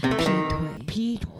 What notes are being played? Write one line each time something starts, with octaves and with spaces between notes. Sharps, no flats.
C3
A3
E3
D#3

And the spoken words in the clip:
劈腿，劈腿。